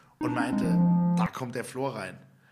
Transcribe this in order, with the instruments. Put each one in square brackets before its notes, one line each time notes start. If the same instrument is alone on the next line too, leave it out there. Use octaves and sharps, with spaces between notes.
[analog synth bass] D#4
D4
C4
G#3
F3